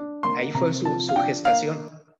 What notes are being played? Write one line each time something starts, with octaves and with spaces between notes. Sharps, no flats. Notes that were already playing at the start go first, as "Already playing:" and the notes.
Already playing: D4
A#3 C6
C3 A#5
F3 A5
F5
D4 G5
A#3 F5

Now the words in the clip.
ahí fue su, su gestación.